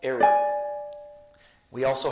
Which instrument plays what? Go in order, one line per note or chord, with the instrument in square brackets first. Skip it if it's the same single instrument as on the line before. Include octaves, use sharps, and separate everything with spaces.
[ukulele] D5 G#5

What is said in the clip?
error. We also